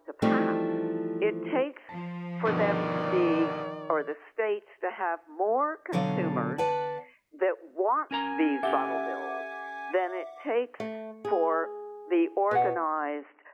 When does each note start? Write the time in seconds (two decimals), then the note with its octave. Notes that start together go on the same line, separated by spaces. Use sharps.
0.22 E3 F3 G3 A3 C4 D#4
1.89 F3 A5
2.45 G2 B2 D3 D#3 D5
5.92 B2 D3 F#3 D5 F5
6.58 B4 D5 F#5 A5
8.11 C#4 A#4 G#5 A#5
8.63 C#4 G4 A4 E5 F#5 D6
10.80 A3
11.25 G#4
12.51 B2 F#5 G#5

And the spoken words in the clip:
to pass, it takes for them to be, or the states to have more consumers that want these bottle bills than it takes for the organized